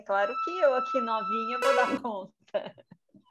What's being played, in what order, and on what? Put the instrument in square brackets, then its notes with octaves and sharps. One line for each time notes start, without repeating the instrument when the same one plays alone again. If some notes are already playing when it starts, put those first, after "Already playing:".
[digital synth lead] E6
[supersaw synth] B4 C#5